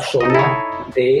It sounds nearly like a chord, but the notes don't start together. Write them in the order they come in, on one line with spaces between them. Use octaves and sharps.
D#5 D#4 A4 E4 C#5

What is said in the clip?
zona de